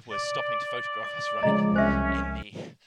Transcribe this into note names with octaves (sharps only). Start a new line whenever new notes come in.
D5
D6
C#3 F3 G#3 D#5 A#5
C2 C#4 C5 E5